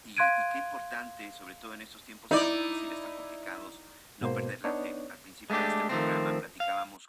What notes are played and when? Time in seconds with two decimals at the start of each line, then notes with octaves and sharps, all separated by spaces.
0.17 F5 C6 F#6 G#6 D7 D#7
2.31 D#4 E4 D5
4.21 G#2 B2 A#3 C5
4.64 B3 D4 D#4 C#5
5.50 G#3 A3 B3 D4 G4
5.89 D#3 F3 A3 C4
6.60 F5